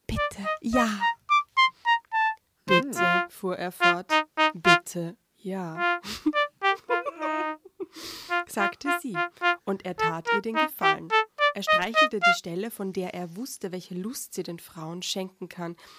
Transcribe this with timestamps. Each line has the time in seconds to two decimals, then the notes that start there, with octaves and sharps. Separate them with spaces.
0.18 D5
0.45 D#5
0.74 D#5
1.01 A#5
1.30 D6
1.57 C6
1.86 A#5
2.13 A5
2.70 C5
2.97 F4
3.82 F4
4.11 D#4
4.38 D#4
4.66 F4
5.78 F4
6.35 D5
6.63 G4
6.90 F4
7.18 D#4
8.31 F4
8.59 F4
8.87 F4
9.16 F4
9.43 F4
9.99 A4
10.27 A#4
10.56 D#4
10.83 G4
11.11 A4
11.40 D5
11.68 D#5
11.96 D#5
12.23 F5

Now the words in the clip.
Bitte, ja. Bitte, fuhr er fort. Bitte, ja. sagte sie, und er tat ihr den Gefallen. Er streichelte die Stelle, von der er wusste, welche Lust sie den Frauen schenken kann,